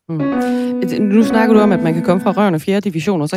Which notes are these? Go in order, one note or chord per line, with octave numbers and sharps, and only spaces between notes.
C#4
B3
C#4
B3
A3